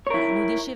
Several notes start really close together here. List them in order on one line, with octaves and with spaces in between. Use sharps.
C#5 A#4 E4